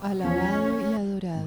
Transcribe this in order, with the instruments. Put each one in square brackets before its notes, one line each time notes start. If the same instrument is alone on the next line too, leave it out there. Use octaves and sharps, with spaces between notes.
[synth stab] E2 F3 [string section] C#4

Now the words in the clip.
alabado y adorado.